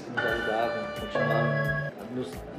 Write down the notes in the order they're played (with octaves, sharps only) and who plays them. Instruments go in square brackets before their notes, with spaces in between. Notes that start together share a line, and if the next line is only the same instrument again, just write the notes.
[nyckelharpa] D5 [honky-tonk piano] F6 F#6 A6
[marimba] D3 [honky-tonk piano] C#5 E5 [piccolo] G#6